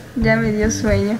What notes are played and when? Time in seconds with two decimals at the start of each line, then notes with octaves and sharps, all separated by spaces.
0.22 C#3
0.44 G3
0.63 G2
0.88 G2 E3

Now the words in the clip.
ya me dio sueño.